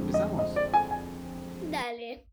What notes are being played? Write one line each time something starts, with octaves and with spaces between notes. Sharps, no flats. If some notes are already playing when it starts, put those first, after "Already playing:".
Already playing: F2 D3 G#3
D#5
D#5
D5
G#5
G#5